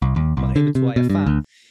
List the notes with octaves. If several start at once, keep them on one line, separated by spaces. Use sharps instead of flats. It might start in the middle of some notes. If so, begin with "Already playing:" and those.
C2
D#2
C2
D3
C3
B2
G2
D2